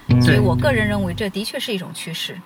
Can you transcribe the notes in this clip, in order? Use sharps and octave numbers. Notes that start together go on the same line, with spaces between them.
G1 B2